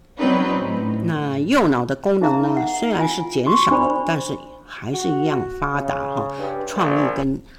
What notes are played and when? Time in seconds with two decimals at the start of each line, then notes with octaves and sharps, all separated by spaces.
0.17 F#3 C4 C#4 D#4 B4 D5
0.60 A2
2.22 D#4 G#4 E5 F5 A#5
2.57 F#5
2.98 F4 G#5
3.46 F#4 C6 C#6
3.71 D4 C5 D5 B5
4.93 F#4
5.73 C#3
6.38 G2
6.76 A#1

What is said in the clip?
那右脑的功能呢，虽然是减少了，但是还是一样发达哈。创意跟